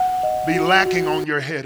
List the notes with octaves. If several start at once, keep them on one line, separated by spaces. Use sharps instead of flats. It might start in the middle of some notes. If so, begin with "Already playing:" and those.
Already playing: F#5
D#5
F#4
F#4